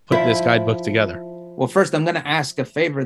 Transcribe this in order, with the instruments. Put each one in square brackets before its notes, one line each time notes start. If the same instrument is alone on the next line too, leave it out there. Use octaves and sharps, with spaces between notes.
[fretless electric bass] F3 [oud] E4